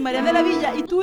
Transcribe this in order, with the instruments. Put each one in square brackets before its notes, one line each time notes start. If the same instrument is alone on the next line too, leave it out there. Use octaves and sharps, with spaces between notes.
[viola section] A#3 B3 E4